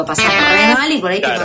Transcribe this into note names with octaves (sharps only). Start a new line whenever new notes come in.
A3
G3
D4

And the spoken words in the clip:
a pasar re mal y por ahí te Claro.